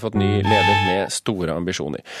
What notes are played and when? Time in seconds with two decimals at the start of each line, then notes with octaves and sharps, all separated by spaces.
0.15 G2 F#4
0.45 A4 G#5 A5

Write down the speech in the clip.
fått ny leder med store ambisjoner.